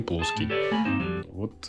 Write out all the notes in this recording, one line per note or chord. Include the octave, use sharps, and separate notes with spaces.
G#4 A5
A2
G4 A4 B4 C#5 D5
A3 A#3 G#5 B5
G2 A#3 C4 D#4 C5
F2 F#3 G3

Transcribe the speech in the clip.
плоский. Вот.